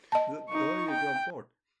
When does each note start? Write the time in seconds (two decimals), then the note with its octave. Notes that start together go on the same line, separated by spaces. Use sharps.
0.12 D#5 A5
0.50 D#4 C#6
0.91 G5